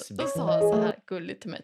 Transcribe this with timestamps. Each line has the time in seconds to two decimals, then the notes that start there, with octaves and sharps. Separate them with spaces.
0.20 C#5
0.35 E3
0.47 D#5
0.61 G#4
0.72 A3